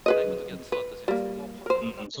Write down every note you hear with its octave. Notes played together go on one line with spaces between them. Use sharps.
G#4 B4 D#5
B4
G3 A#3
A#4 C5